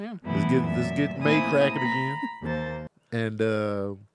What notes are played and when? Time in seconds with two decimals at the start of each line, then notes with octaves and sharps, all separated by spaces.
0.23 F#2 B2 E3 A3 B3 E4
0.61 F#2 A#2 E5
1.21 A2 A#3 C4 E4 G#5 D#6
1.73 A#5 B5
2.41 D#2 A#3 C5 A6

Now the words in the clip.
Yeah. Let's get let's get The May cracking again. and uh